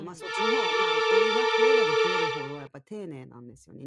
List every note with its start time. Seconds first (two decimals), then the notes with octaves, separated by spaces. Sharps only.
0.19 A4 A#4 D6